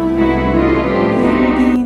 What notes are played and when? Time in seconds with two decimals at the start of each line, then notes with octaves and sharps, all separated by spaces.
0.16 G#3 D#4 E4 F#4 B4
0.54 E3 C#4 F4 D#5
0.87 A2 F3 D4 F4 G4
1.20 C4 D4 D#4 F#4 G4